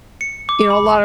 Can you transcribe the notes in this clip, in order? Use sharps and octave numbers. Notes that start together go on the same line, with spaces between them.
C#7
D6
B5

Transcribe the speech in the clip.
You know, a lot